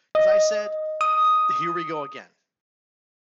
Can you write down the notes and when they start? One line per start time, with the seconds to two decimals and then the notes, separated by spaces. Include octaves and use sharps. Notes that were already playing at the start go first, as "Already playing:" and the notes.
0.15 D#5
1.01 D#6